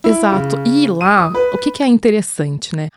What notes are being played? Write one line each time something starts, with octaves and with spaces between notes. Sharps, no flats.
E4
C#3
D#7
D#6
B4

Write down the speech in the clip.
Exato. E lá, o que, que é interessante, né?